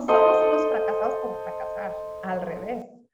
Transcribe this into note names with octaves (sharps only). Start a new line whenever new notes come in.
A4 C5 D#5 A5